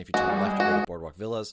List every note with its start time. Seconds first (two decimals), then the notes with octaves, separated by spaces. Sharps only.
0.14 G#3 F#4
0.29 G3
0.45 G#3
0.60 G#3 F#4